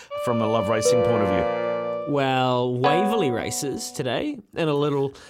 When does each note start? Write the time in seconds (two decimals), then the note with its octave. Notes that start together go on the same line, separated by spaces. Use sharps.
0.12 D5
0.85 A#2 F3 B4
2.84 B3 C#5